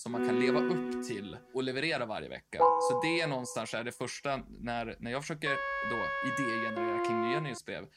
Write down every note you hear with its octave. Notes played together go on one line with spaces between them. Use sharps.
B3 F#4
B4 G#5 B5 C6
C#5
F4